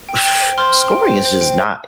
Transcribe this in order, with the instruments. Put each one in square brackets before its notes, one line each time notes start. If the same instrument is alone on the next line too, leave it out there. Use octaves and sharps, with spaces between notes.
[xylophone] G5
G5
C5
C5 C6 F6
G5
G5
C5
C5
G5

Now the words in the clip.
scoring is just not.